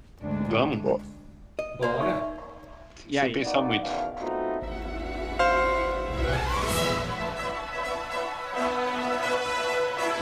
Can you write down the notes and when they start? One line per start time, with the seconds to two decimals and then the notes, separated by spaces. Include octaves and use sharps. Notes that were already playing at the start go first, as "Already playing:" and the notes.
0.20 D2 G#2 G#3 D4
1.59 D#5
1.83 A#3 A#4 C5 D5
2.01 D#4 E5 C#6
3.43 A#3 B3 D#4 F#4 D5
3.82 E2 B2 D#3 C#4 F5
4.20 A3 B3 C4 D#4 F4 F#4
5.39 C5 F5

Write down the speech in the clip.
Vamos? Bora. E Sem aí? pensar muito.